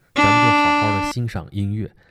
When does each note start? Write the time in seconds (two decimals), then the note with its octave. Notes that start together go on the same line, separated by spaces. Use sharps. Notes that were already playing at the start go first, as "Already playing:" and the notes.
0.16 D4